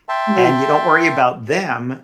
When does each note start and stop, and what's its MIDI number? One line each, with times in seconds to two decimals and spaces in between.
0.09 1.21 76
0.09 1.21 79
0.09 1.21 81
0.09 1.21 84